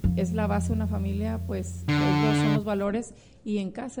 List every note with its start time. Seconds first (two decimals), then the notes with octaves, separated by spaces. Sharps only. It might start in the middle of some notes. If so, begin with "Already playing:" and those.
0.04 F2
1.89 D3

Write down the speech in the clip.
es la base de una familia, pues es lo, son los valores y en casa